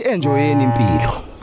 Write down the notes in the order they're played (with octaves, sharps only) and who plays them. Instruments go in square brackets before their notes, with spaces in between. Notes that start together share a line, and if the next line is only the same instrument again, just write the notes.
[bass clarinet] A#2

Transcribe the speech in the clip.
enjoyeni impilo.